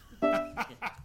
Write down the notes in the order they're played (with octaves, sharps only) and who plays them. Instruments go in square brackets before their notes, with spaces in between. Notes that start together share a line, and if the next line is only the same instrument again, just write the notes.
[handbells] B3 D4 G4 D5 [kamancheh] E5